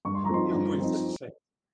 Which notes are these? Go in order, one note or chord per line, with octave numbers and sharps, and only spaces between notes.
G2 C#6
C6
A#5
F3 C4 D#4 C6
G2
F3 C4 D#4